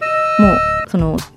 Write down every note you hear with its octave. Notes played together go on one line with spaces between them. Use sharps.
D#5 E6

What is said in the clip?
もうその